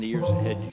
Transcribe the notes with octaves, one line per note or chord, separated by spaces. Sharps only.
E3
F3
G#2
A2